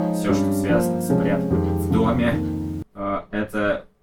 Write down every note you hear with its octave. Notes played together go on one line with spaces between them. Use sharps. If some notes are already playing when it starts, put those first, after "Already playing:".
Already playing: F3 G#3 D#4 G#4 C#5
G2 G3 C#4
F3 A#3 F4 C5
C3 F3 G#3 C#4
F2 D#3 G#3 C4 G4
C#2 C3 F3
F2 D#3 A#3